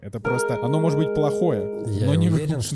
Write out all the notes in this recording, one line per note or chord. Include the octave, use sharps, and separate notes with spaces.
G#3 A#4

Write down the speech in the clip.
Это просто, оно может быть плохое, Я но не уверен, грустное.